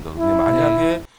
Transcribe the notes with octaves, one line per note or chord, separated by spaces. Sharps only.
E4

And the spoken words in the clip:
거거든요. 만약에 네.